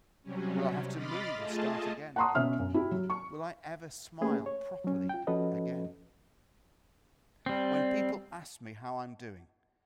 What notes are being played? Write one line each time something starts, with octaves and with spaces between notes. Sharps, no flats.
C3 F#3 G3 C#4
D#5 B5 C6 D6 F6 A6
A3 F4 G#4 D#5 A5
F#5 A5 A#5 C6 C#6 D#6
B2 C#4 E5 F6
F#2
E4 F#4 G4
F#3
C#6
A3 A#3 C#4 G4 G#4 B4
C#5
F#3 C#4
F4 G5
F3 C#4 F#4 A4 B4 D#5
G3 C4